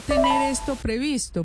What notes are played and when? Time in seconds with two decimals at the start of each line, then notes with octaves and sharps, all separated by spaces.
0.11 D5
0.17 E5
0.24 B5
0.30 A5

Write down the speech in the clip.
tener esto previsto,